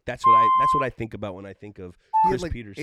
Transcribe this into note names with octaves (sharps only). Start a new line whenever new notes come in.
C6
A5